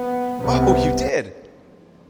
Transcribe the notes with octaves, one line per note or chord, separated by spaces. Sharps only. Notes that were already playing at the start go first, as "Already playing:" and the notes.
Already playing: B3
C2 C3 B3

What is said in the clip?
Oh, you did.